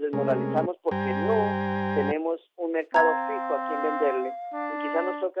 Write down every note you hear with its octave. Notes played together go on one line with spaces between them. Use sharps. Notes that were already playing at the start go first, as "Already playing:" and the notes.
C3 G#3 A3 C#4 G#4 A#4
G2 G3 C5 G5 G#5 A#5
C4 F5 A#5 G#6
D4